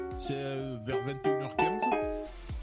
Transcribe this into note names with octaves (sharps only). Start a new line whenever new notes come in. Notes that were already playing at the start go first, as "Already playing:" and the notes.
Already playing: C#4 F#4 F#5
F4
D#4
G4
D#4 G4 G5
F#4 A4 A5
A5
D#4 G#4 G#5